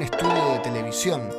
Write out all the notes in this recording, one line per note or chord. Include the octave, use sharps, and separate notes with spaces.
E5
C#5
B5
A5
E5